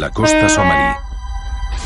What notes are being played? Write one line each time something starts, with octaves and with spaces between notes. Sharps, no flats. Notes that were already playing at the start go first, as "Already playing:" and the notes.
D#4
C#4